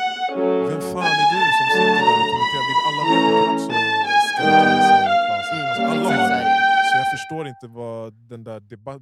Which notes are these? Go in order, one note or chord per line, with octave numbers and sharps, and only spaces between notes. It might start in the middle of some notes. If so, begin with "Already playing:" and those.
Already playing: F#5
F#3 A3 C#4
G#5
A5
D3 F#3 A3
A#5
B5
E3 A3 C#4 A#5
A5
G#5
D#3 G3 B3 G5
F5
G3 A#3 C#4
F#5
G5